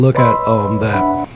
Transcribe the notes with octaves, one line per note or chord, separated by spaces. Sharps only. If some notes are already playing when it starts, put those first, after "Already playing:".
B4 C#5 D#5 B5 C6 E6
D4 E5 F#5 B5